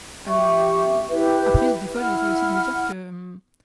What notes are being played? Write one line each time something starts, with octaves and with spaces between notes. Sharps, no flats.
G4 E5 C#6
E4 G4 B4 E5
E4 F#5 F6